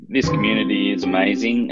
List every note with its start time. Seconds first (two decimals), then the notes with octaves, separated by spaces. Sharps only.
0.24 D#3 C#4 B4 C6
0.42 C4 E4
1.03 C4 G4